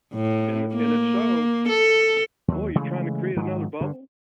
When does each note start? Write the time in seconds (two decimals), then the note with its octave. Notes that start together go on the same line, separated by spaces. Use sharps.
0.13 A2
0.74 A#3
1.68 A4
2.48 D#2 F#3
2.75 C#3 E3 G#3 A3
3.36 G#2 D#3 F3 F#3
3.81 G2 D3